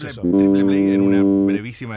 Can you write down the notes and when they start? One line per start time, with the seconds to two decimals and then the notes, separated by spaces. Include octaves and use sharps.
0.23 F2
0.32 G2